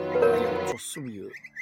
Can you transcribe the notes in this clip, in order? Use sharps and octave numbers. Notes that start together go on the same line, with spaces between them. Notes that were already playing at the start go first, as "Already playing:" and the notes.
Already playing: F2 D#3 F#3 B3 F4
B4
A#4 C#5